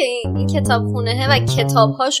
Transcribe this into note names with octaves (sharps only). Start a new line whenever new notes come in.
F#2
G2
G#2
A2
A#2
C3
C#3